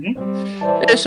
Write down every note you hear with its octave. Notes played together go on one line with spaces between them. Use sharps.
G3 C4
E3 C5 D5 A5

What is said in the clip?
mí? Es